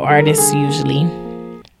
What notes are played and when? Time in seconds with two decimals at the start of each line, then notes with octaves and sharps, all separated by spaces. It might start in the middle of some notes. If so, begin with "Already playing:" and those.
Already playing: C#3
0.09 G3 A4
0.18 A#4
0.27 A4
0.38 D3 G#4
0.67 A#3
0.96 F3
1.25 A#3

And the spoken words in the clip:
artists usually.